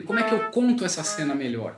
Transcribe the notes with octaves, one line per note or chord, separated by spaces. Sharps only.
A#4
A3 A4
G#3 G#4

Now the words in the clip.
Como é que eu conto essa cena melhor?